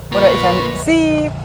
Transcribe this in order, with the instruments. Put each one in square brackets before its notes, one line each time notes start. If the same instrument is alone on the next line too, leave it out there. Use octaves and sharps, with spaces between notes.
[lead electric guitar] A#3 F4 [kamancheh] B4 C#6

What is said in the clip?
oder ich an sie.